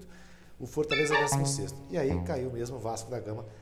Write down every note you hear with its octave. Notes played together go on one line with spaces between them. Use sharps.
E6 A6 C#7 D7
G#4 C#5 D5 A5 A#5
C#3
F2